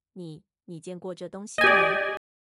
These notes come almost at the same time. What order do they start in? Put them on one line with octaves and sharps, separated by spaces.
D#5 G#5 G4 D5